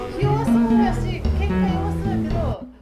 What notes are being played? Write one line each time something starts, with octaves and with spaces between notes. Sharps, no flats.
C#3
A#3
A#3
E1
D2
F#3
E2
A2
D#1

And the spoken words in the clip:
弱そうやし喧嘩弱そうやけど